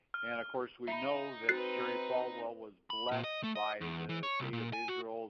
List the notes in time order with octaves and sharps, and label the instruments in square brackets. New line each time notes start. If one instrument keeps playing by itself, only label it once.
[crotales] F6
[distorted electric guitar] D#4 [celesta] E5 B5
[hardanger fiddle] C4 B4 [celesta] F#4 [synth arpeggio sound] F#6 A6 C7
[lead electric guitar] B5
A#2
D#5
A3
D#5
E2
E3
C#5
C2
A#2
G#5
F#4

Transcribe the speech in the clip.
And of course, we know that Jerry Falwell was blessed by the state of Israel.